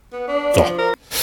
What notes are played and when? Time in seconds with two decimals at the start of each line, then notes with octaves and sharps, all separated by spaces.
0.13 B3
0.28 D4
0.54 F3
0.78 A#4